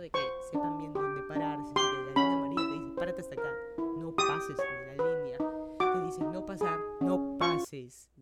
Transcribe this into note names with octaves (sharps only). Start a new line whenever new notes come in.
C5 C#6
D4
G4
D4
G4 C6
C#4 B5
E4 E6
C5
A#4
E4
G4 D#6
C#5
B4
D#4
F#4 D6
D#4
G#4
C#4
F4 C#6